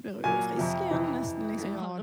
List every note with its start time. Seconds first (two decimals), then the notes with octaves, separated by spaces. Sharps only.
0.24 A#2 F#3 G#5
0.57 F2 C3 F3
0.91 F2 C3 E3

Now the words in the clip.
blir hun jo frisk igjen. nesten liksom, Ja,